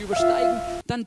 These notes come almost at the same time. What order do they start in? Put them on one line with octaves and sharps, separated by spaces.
F5 E5 F4